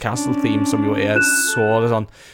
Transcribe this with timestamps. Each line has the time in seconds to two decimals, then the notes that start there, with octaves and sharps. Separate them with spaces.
0.13 C#4 D4
1.15 F4 F#6 E7
1.47 A4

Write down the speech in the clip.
Castle-theme, som jo er så det sånn